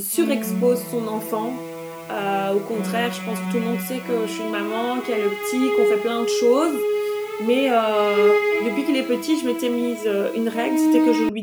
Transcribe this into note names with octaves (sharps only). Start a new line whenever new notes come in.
A3
F#3
E3
F#3
E4
F#4
G#4
G#4
G#4
A4
G#4
E4
D#4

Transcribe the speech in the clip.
surexpose son enfant euh, au contraire, je pense que tout le monde sait que je suis une maman, qui a le petit, qu'on fait plein de choses. Mais euh, depuis qu'il est petit, je m'étais mise euh, une règle, c'était que je lui